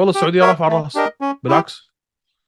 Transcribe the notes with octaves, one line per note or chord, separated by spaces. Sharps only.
G4
A#4 C#5 E5
A3
D4 G4 A#4 D#5
C#4
E4 G4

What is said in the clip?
والله السعودية رافعة الرأس. بالعكس.